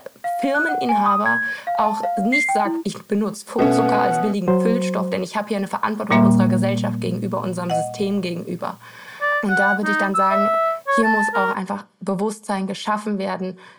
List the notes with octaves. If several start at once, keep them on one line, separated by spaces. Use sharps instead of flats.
F5
F#6
F#5
G#5
D#6
G#6
F5
A5
F5
C7
G5
E4
B2 A3 C#4 F#5
F#3 C5
A#2 G3 A#3 E5 C6
D#5 F#5
D5
F#5
D#4
E6
E5
C#5
A5
A#4